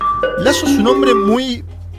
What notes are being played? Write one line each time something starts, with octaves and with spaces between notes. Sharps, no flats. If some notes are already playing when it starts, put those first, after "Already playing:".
D6
C5
F4
C#4
G4
D6